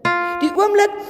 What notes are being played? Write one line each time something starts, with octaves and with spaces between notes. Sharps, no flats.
F4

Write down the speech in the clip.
Die oomblik